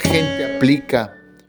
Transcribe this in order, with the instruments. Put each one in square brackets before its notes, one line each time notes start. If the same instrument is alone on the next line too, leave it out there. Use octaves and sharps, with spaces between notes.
[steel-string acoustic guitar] C#4